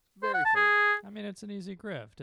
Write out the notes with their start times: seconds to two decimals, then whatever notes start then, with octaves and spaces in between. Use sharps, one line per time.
0.23 C5
0.34 F#5
0.45 A5
0.56 G#4